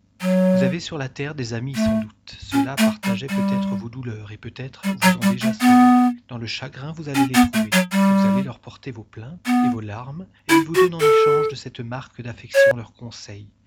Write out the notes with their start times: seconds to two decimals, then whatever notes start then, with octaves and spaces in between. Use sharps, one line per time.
0.21 F#3
1.75 A3
2.52 C#4
2.78 A3
3.04 G3
3.29 G3
4.84 G3
5.02 F#3
5.22 G3
5.41 A3
5.61 B3
7.15 C#4
7.35 B3
7.54 A3
7.72 F#3
7.92 G3
9.46 B3
10.50 E4
10.75 F#4
11.00 A4
12.54 C#5